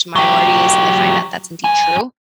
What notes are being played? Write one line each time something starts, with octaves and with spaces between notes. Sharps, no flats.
F#3 G4
F#2 G#5